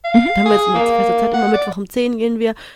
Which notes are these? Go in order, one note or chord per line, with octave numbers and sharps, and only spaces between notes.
F5
G#4
A#3
F#5
D5